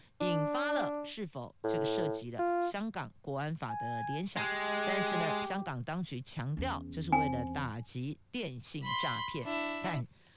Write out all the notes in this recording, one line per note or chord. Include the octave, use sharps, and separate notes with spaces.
D4
A2
F4
G#5
G#3 G4
E2 C#4
C4 G#5
B5 C6
D4 E4